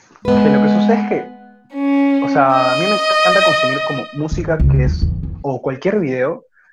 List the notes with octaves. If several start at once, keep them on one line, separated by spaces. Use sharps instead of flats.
G#3 B3 B4
C#4
D#5
D#3
C#2
E2
E2
E2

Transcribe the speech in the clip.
que lo que sucede es que, o sea, a mí me encanta consumir como música que es, o cualquier video